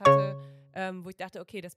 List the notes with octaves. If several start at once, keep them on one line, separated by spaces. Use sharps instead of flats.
C#3 C#5 C#6